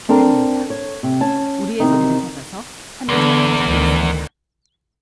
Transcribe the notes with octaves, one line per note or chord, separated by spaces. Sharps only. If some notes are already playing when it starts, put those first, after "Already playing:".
C4 D4 A4 A#4
C#5
C3
C#4 A5
E2 C3 D#3 C4 D#4
E2 D3 B3
D2 D#3